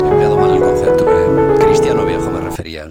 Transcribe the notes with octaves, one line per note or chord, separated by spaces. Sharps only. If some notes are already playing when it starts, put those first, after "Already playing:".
Already playing: D2 D3 F#4
D2 G#4
F#4
D3
B4
E2 B4
A4
B4
C#3 E3
A4
G#4
E2 A4